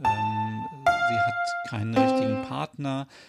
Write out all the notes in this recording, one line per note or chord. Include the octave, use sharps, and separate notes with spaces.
A5
F5
C4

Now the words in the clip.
Ähm, sie hat keinen richtigen Partner.